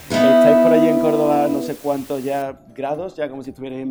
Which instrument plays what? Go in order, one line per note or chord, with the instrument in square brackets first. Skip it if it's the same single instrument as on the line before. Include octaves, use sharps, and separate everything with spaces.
[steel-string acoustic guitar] B3 D#4 E4 B4